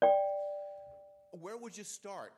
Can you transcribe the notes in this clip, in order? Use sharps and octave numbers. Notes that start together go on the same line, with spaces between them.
D5 G5